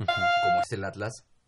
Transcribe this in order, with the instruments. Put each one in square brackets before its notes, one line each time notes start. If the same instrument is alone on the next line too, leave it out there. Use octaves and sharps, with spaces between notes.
[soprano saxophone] F5